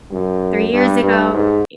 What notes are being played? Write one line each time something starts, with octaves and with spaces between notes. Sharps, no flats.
F#2
G2
G2
G#2